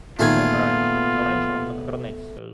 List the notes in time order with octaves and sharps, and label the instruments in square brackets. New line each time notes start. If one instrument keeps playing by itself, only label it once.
[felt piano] A#2 D#3 G#6 [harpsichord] A3 G#4 [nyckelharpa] B3 [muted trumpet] F4